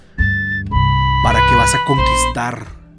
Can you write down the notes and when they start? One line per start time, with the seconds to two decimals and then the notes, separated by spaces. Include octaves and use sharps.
0.18 D2 G2 A6
0.71 C2 G2 B5
1.30 B4
1.98 A#1 B3 C5